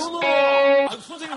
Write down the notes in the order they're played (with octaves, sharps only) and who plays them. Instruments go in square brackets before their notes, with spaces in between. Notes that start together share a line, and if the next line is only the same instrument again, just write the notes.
[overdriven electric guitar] C#5 G#5